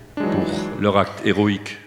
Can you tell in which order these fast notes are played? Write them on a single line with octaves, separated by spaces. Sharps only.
D4 G#3 F#3 E3 D#4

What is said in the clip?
pour leur acte héroïque.